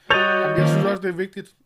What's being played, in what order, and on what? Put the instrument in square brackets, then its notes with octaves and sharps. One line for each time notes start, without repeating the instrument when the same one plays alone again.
[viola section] G3 F#4 [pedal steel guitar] C#5 D#5 [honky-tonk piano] G6 A6 F7
[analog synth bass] D#3 [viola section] F3 A#3 C#4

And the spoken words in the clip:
Jamen, jeg synes også, det er vigtigt.